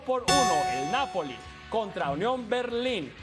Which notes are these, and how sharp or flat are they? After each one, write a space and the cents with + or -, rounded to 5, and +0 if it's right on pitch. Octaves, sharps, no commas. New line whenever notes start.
F#4 +0 A5 +0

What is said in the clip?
por uno. El Napoli contra Unión Berlín.